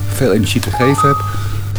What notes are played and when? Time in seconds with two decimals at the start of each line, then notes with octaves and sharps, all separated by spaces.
0.74 G#5
0.82 D6
0.90 A5
0.98 D#6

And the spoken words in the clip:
veel energie te geven hebt.